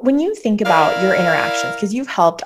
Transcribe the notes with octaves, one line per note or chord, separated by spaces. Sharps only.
E4 A#4 D5 F5